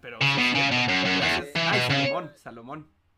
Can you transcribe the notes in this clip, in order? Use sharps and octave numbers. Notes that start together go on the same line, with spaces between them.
C#3
B2
C#3
B2
F#2
F#2
E2
E3
B2
C#3